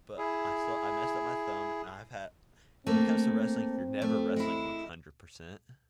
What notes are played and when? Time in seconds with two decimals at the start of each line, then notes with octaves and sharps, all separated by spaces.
0.18 E4 G#4
2.87 A3 A#3 C4
4.02 A3
4.36 G#3 E4